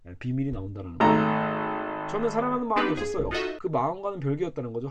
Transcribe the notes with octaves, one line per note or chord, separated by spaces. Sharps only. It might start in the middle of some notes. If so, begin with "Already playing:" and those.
G#1 A3 A#5
B3 C4 D4 D#4 G4 B4
F2 G#4
G#1
D#4 F4 F#4 A4 D#5 E5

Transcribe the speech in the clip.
비밀이 나온다는 거죠. 처음엔 사랑하는 마음이 없었어요. 그 마음과는 별개였다는 거죠.